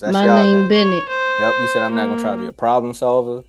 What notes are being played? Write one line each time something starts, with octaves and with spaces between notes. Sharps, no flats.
C5
C#5
C5
A#3